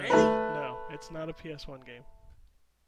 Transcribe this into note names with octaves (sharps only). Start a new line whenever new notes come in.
A3 B4